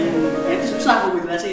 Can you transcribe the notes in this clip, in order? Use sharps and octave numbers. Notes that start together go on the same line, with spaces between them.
C#3 C#4
A#3 A#4
C#4 C#5
D#4 D#5
C#4 C#5
D#4 D#5
D#5
C#5
B4